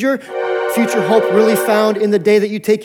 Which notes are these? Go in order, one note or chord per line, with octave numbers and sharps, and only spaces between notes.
F#4 A#4 C5 D5 F#5 G5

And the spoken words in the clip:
your future hope really found in the day that you take